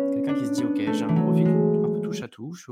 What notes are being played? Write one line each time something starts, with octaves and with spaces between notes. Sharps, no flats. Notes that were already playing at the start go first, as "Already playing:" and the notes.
Already playing: B3 C#4
D4
B3
A3
E3
F#3
G#3